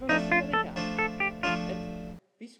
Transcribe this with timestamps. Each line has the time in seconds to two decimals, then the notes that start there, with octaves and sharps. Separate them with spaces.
0.09 F3 A3 D4 D#4
0.32 F4
0.53 A4
0.76 F3 A3 D4
0.99 A4
1.20 G4
1.43 F3 A3 D4 F4